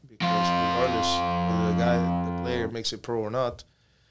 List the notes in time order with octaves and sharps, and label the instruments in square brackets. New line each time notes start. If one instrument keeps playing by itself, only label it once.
[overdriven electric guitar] F2 F4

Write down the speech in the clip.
Because regardless whether the guy, the player makes it pro or not,